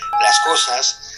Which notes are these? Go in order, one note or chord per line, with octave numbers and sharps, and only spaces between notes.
E6
G#5
A6
E6
G6